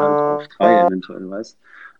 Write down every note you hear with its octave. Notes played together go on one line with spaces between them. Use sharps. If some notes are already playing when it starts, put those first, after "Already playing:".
Already playing: D3
F3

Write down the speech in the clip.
halt auf drei eventuell weiß.